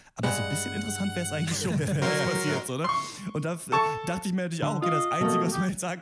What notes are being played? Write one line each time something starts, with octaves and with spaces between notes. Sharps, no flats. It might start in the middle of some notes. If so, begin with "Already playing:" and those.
G2 G3 G#3 F#5
F#3 A#4 C6
C6 C#6
A4 A5 C#6
D3
F4 D#5
B2 A3 A#3
G4